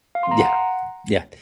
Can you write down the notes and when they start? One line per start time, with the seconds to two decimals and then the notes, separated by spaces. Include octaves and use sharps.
0.15 F5
0.23 C6
0.31 A#5
0.39 F#5